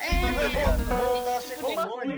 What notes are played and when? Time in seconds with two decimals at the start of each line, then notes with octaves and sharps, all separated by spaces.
0.12 C4
0.23 B3
0.54 C4
0.66 B3
0.78 A#3
0.90 B3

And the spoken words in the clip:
É? Vol- Voltar a ser Tipo colônia.